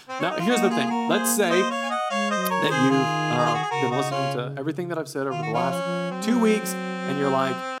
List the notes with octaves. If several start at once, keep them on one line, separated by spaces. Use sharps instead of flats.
C4
C#4
D#4
F4
A#3 D#4 F#4
F4 G#4
G#4
F#4 A#4
G#4 C5
F5
C5 D#5
C#5 F5
G#5
D#5 F#5
G#3 C#5 F5
C5 D#5
F#3
D#5
A#4 C#5
D#3
G#4 C5
C#3
D#3 F4 G#4
D#4
F4
F#4
G#4
C#3 F#4 A#4
D#4 F#4
C#4 F4
D#3 F4
F#4
F3 C#4 F4
C#4
F3
F#3 C4
G#3
F#3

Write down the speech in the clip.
Now, here's the thing. Let's say that you've uh, been listening to everything that I've said over the last two weeks and you're like,